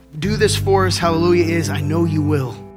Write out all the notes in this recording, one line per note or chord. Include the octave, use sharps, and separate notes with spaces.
G1
G2